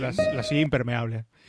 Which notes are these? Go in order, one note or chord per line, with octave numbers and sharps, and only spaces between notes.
D#5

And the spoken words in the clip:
las- la silla impermeable.